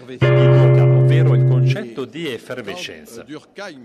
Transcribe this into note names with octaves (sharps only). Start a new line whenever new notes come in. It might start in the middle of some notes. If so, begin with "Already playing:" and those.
C3 F4 G#4 C#5 D5